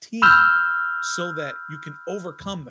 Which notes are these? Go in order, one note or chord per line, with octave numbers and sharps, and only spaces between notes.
B5 E6 F6 G6